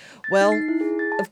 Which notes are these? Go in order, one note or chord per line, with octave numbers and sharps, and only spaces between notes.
A6
D#4
C7
E4
G#4
A6
A5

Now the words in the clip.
Well, of